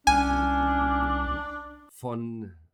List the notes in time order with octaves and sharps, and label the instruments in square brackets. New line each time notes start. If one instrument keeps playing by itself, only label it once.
[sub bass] C2 [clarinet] C#4 [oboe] D4 [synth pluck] G#5